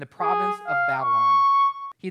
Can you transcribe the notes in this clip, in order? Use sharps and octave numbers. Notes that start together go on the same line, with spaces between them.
G#4
F5
C#6